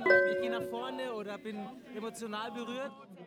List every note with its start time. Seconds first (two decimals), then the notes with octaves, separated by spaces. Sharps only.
0.06 F#4 C#5